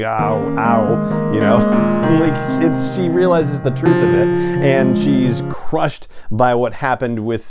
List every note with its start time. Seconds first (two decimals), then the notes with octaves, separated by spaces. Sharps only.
0.19 D#3 A#3
0.41 C#4
0.64 G#3 A#3
0.88 D#3
1.10 D#3 A#3
1.33 C#4
1.41 G#3
1.56 A#3
1.72 A#2
1.80 D#3
2.02 C3 D#3
2.25 C3
2.48 C4
2.71 C3
2.94 C4
3.17 F3
3.41 C3
3.64 C3
3.86 C#3 F3
4.09 C#3
4.32 C#3
4.56 C#3
4.78 G#3
5.01 C#3
5.24 C#3